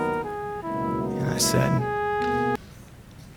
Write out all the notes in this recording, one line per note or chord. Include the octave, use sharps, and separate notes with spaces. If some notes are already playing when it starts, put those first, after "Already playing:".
Already playing: D#2 D#3 F#3 B3 A#4
G#4
C#2 B2 F#3 A#3 E4
D#4
E4
G#4
B2 A#3